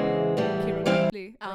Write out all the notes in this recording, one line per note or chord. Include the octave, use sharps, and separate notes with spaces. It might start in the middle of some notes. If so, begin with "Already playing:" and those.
Already playing: E2 C#3 E3 G#3 C4 F#5
A2 E3 G3
E3 G3 C4 E4 F5